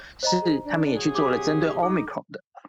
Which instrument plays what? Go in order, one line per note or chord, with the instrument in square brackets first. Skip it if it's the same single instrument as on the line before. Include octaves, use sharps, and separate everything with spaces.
[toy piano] C5 D#5 A#5
[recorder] G#4
D4
[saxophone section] C3 F#3 G#4
[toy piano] F#4 D6 [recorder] G4
[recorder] D#4 [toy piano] G#4